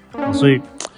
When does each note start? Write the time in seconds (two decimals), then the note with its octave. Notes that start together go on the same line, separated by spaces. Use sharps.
0.14 A#3
0.18 D4
0.22 C#4